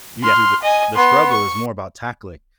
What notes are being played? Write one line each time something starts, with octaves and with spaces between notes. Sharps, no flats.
C6 F6
D#5 G#5
B3 C6
C#6